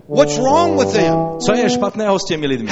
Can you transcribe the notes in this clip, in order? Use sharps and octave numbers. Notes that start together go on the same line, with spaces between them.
D3
G2
E3
B3